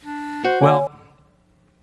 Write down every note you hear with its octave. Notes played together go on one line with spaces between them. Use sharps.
D4
F#4 C5
A#3 C#5 G#5